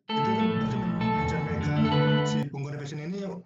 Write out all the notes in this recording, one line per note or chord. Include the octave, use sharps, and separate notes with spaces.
A3 A4
A2
A3
B1
B1
B1
A3 A4
E2
E2
F#2
D3
A3
A4
D3 B4
A3